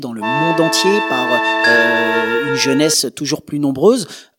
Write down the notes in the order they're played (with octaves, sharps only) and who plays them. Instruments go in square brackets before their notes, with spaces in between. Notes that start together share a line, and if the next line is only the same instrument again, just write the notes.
[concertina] A3 E4 [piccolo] A5
[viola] A#4 [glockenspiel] G#6